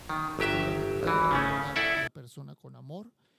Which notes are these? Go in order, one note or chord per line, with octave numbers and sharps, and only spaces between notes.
D#3
G1 F#3 G4 E5
G#1 E3
C#3 A3 C#4
E4 A4 D5 E5 F#5